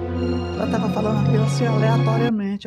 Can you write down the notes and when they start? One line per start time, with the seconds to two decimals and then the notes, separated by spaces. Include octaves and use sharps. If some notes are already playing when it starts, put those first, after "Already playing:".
Already playing: F2 F3 B3
0.13 F6
0.53 F#2 C#3 F3 B3 D#6
1.34 C#3 F3 B3 C#6
1.74 G#5